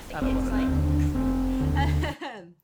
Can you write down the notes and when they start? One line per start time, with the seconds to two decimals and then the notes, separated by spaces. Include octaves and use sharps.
0.21 F1 C4
0.52 C4
0.67 D#2 D3
0.83 D4
1.14 F1 C4
1.60 D#2 D3